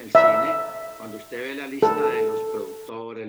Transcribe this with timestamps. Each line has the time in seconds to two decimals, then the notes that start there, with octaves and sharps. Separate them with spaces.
0.15 E5
1.83 A4